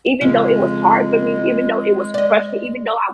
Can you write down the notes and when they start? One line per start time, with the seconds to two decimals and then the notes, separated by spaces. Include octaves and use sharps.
0.21 F2 C#3 G#3
2.14 D5 D#5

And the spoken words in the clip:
Even though it was hard for me, even though it was crushing, even though I